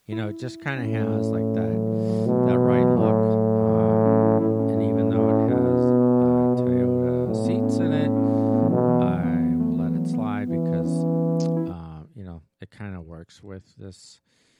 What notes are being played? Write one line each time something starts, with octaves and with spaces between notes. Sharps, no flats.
E4
C#4
A2 E4
A3
E3
F#3
E3
F#3
B2 A3
F#3
E3
F#3
A2 F#3
E3
F#3
C#4
E4
A2 E4
C#4
E4
C#4
A2 E4
C#4
B2 C#4
B3
B2
A2 F#3
B3
C#4
E4
E4
C#4
B3
E3
B2 F#3
E3
F#3
B3
B3
A3
E3
F#3
B3
E3
B3
E3 C#4
E4